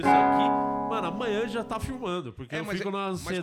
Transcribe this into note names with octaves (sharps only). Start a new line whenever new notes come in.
C#3 G#3 B3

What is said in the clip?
isso aqui, mano, amanhã já tá filmando, porque É, eu mas, fico na mas ansiedade.